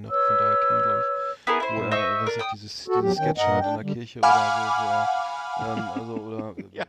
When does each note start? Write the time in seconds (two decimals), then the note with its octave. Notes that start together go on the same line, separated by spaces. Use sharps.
0.10 B4 C#5 E6
1.47 B3 E4 G#4 A#4
1.60 E4 C5
1.91 C5 D#5 E5 C#6
2.27 D4 A#4
2.39 G5 D#6
2.88 F#4 A4
3.01 E2 F#3 G4
3.17 D#3 C#4 G5
3.38 G2 A#4 D#5 F#5
3.60 D4 G5
3.82 D3 G3
4.23 F5 F#5 G#5 B5 D6 F6